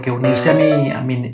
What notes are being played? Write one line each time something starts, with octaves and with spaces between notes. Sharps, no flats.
B2 D5
C#5
D5
E5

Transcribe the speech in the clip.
qué unirse a mi, a, mi,